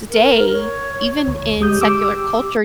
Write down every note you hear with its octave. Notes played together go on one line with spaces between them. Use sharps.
A#4
C#5
D2
G#3 G4 D#6 G6
D6 E6